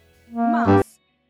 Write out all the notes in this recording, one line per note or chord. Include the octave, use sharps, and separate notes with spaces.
A#3
G2 G4